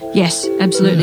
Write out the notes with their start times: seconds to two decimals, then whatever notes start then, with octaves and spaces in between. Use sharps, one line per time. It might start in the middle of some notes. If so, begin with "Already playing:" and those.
Already playing: E4 A4 C5 E5 G5
0.43 E4 G4 A4 C5
0.75 B4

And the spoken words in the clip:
Yes, absolutely.